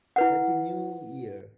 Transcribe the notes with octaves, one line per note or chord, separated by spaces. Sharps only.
E4 B4 F#5